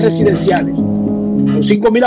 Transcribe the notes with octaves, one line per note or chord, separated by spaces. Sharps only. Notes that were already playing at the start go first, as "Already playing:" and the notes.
Already playing: E3
G#1
C#4
G#2
G#3
F#1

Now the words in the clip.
residenciales. Son 5.000